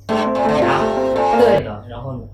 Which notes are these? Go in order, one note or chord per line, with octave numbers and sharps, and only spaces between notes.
G2 A3
C4
A#2
D3 A3
C3 F4
A3
C4
A#2 A4
A#3